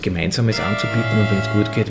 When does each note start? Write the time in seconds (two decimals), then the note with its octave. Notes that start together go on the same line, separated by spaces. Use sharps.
0.50 A#4 D5 E5 F5
0.88 A2 F#3 C#4